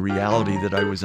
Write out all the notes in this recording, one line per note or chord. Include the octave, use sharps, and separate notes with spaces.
F4 G4
D#2 A2
A#5
G#4 A4 G6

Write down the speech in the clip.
reality that I was